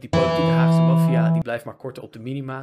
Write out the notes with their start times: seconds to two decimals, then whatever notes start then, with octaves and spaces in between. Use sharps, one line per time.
0.13 E3